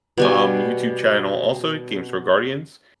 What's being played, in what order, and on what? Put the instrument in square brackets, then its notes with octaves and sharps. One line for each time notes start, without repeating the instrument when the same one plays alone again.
[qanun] B2 G3 G#5